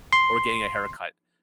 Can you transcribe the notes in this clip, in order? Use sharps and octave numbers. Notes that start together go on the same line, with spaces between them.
C6